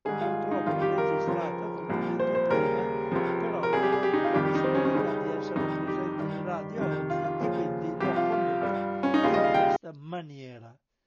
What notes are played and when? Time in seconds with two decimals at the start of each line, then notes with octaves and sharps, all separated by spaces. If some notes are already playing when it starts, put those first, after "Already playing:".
0.05 G#2 D#3 G3 G#4
0.21 F4
0.51 D#4
0.66 F2 D#3 G3 F4
0.82 G4
0.98 A#4
1.27 C#2 C#3 F3
1.89 C2 A#2 F3
2.19 C5
2.35 C5
2.50 D#2 C#3 G3 A#4
3.12 C#2 C3 F3
3.63 A#4
3.73 C2 C3 G3 G#4
3.82 G4
3.93 G#4
4.03 G4
4.13 D#4
4.24 F4
4.33 F2 D#3 G3 G4
4.45 G4
4.55 D#4
4.64 C4
4.75 C#4
4.85 C#4
4.95 C#2 C#3 G3 D#4
5.56 F2 C3 D#3 G3 D#4
5.87 G4
6.18 G2 D#3 G3
6.78 F2 C3 D#3
7.10 F4
7.24 F4
7.40 D#2 C#3 F3
8.00 C2 C3 F3 G4
8.16 F4
8.32 F4
8.62 G2 G3
9.03 C#4
9.14 D#4
9.23 D#2 C#3 G3 F4
9.34 D#5
9.44 F5
9.54 G5